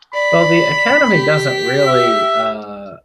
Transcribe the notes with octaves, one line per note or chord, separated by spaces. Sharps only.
D5 B5
G4 B6
E5